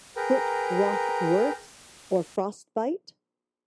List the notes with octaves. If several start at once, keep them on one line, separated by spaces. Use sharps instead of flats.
G#4 A#4 B4 G5 A#5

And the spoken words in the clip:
foot rot works or frostbite?